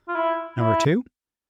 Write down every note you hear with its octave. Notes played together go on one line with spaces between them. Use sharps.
F4
E4
E4